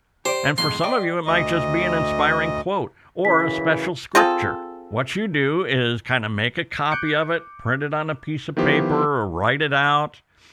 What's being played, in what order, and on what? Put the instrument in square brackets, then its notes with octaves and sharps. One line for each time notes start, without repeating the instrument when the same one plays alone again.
[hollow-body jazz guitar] G4 D5 [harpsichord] C5
[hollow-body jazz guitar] F2 A2 G#3 [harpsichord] C6
[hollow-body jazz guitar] D5 D#5 G5
[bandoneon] D2 D#5
[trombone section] F#2 C#3 E3 [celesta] B6
[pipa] C4 F4 G#4 A4
[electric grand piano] D6 F#6 G6 C#7 D7
D#3 F3 B3 E4 G4 C5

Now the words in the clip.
And for some of you, it might just be an inspiring quote or a special scripture. What you do is kind of make a copy of it, print it on a piece of paper, or write it out,